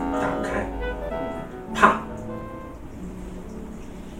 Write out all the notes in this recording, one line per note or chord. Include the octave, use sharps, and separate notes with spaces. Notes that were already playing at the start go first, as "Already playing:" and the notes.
Already playing: E2
B2
F#3
E2 C5
E2
B4
B2
D5
E2 E5
B2
F#3
E2
E2
B2
E3 C5
E3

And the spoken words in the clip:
打不开，怕，